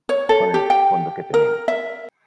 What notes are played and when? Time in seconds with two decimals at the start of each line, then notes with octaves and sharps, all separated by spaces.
0.09 C#5
0.29 A4
0.54 G4
0.70 G5
1.34 A#4
1.68 E5